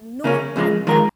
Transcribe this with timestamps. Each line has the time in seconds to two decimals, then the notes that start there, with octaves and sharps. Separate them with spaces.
0.24 C#3 A#3 C#4
0.56 C#2 C#3 F3 G#3
0.87 D#3 G#3 F4 A#4